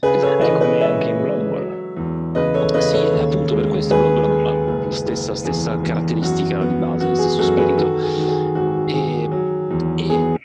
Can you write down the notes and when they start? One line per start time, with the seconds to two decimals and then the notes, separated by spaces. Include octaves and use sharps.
0.03 C#3 G#4 B4
0.22 A4 C#5
0.41 E3 B4 D#5
0.61 B4 D#5
0.80 G#3 C#5 E5
1.19 G#3
1.59 F#3
1.97 E2
2.35 C#3 B4 D#5
2.54 A4 C#5
2.74 C#3 B4 D#5
2.94 A4 C#5
3.13 D#2
3.51 G#3
3.90 D#2 G#4 B4
4.29 G#3
4.67 F#1
5.06 F#1
5.45 E2 G#4
5.84 E2
6.22 F#2 F#4
6.61 B3
7.00 B3 F#4
7.19 G#4
7.39 F#2 F#4 A4
7.57 G#4 B4
7.77 D#3 F#4 A4
8.03 G#4
8.16 D#3 F#4
8.28 G#4
8.55 G#1 F#4
8.94 D#3 G#4
9.31 F#3
9.71 E2
10.10 B3 G#4